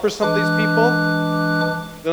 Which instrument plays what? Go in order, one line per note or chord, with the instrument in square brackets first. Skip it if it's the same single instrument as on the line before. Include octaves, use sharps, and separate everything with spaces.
[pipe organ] E3 G#3 D4 D6 F#6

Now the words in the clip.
for some of these people, then